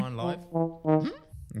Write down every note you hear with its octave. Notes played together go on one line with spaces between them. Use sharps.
F3
E3
D#3